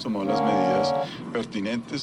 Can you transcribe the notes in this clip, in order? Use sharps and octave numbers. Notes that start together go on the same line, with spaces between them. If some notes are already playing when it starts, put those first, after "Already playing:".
D3 A#3 C#4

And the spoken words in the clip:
tomado las medidas pertinentes,